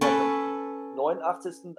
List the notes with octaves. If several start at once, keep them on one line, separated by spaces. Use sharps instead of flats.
C#4 A4 B4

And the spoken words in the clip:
der 89.,